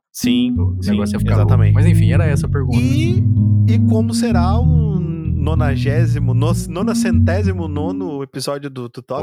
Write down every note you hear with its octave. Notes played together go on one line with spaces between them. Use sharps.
B3
F#2
G#3
G#1
G#1
E3
F#1
F#1
B2
G#2
G#2
A#3
A#3
E1
D#3
F#3
E1
B2
A#1
A#1
F#3
A#3
F#2
F#3
C#4